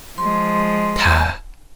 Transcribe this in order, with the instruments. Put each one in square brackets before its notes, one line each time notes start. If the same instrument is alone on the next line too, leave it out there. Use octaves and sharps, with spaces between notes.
[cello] F3 G#3 [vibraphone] C6